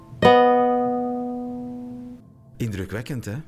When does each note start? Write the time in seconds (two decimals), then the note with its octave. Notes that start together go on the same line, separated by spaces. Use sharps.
0.22 B3 D#5